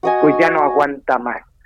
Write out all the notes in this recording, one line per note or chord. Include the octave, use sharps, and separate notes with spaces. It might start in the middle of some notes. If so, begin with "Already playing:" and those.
F#4 D#5 G#5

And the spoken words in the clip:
pues ya no aguanta más.